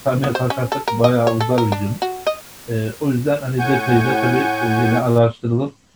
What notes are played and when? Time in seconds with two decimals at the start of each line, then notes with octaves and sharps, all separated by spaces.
0.24 B3
0.35 C5
0.50 C#4
0.72 A4
0.88 A#4
1.04 D#5
1.27 C#5
1.41 A4
1.58 A#4
1.72 D4
2.02 F#4
2.27 D#5
3.59 A2 F#5 G#5 C#6 G6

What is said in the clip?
saymaya kalkarsak bayağı uzar videomuz. Ee, o yüzden hani detayı da tabii e, yine araştırılıp